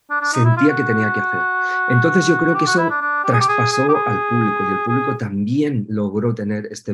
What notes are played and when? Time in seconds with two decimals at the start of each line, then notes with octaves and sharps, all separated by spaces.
0.10 D4
0.21 D4
0.33 D#4
0.44 E4
0.57 F4
0.68 F#4
2.54 G4
2.67 F#4
2.78 E4
2.90 D4
3.01 D4
3.24 G4
3.33 G#4
3.40 G4
3.48 G#4
3.72 G#4
3.88 G4
3.94 G#4
4.88 G#4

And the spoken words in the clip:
sentía que tenía que hacer. Entonces yo creo que eso traspasó al público y el público también logró tener este